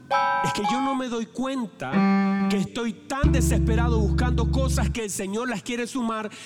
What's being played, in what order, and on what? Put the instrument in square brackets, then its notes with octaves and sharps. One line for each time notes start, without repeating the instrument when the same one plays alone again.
[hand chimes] C#5 G5 G#5 B5 E6 G6
G#5 C#6
[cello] G3
[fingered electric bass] C#2 E3